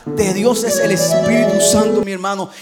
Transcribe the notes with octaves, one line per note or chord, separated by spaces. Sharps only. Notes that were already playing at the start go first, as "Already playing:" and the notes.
D3
E3
F#3
G#3
A3
F#3
D5
C#5
E3
E3 D5
F#3 E5
D5
G#3
E5
F#3 D5
G#3
A3
B3